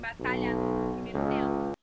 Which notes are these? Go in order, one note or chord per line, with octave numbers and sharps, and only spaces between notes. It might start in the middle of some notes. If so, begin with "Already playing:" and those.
B1
C#2